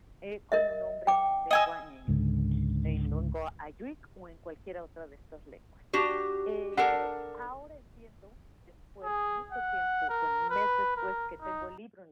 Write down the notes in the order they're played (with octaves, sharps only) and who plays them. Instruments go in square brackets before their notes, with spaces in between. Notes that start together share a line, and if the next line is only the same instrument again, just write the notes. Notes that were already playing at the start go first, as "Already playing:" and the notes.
[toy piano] A#4 D#5 E5
G5 D6
[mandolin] D#5 G#5 E6
[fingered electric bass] C#2 G#2 D3
[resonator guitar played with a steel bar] D4 F#4 G4
[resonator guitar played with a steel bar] D4 A4 A#4 [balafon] F#5
[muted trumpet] G#4
F#5
A#4
B4
A#4
D#4